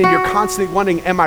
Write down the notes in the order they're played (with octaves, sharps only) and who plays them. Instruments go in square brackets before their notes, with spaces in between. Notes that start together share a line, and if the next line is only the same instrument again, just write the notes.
[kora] F#4